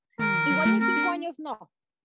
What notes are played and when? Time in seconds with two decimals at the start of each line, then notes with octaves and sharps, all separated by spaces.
0.19 D#3 A#4
0.35 D#3
0.50 F#3
0.65 A3
0.81 C4 A#4
0.96 D4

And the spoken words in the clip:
Hmm. Igual en cinco años no,